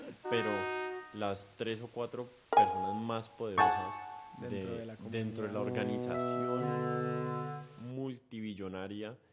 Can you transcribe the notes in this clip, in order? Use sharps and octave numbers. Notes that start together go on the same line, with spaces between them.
D#4 F#4
A#4 G#5
F#5 G#5 A5 C#6
B2
E5
D3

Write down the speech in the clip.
pero las tres o cuatro personas más poderosas dentro de, la, dentro de la organización multibillonaria